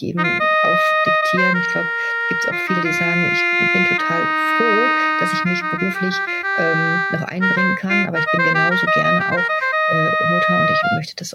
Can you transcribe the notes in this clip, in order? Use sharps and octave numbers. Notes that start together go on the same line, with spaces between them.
D#4
F4
D#5
D#5
D#5
C5
A#4
F4
D#4
F4
D#4
F4
D#4
F4
G4
G4
F4
G4
A#4
C5
F4
A#4
D#5
C5
G4
A#4
D#5
D#5
G4
C5
A#4
D#5
C5
D#5
F5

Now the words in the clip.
jedem aufdiktieren. Ich glaube, es gibt auch viele, die sagen, ich bin total froh, dass ich mich beruflich ähm, noch einbringen kann, aber ich bin genauso gerne auch äh, Mutter und ich möchte das